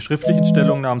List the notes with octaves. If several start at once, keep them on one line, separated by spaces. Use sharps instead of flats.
E3 G#3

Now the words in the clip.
schriftlichen Stellungnahmen,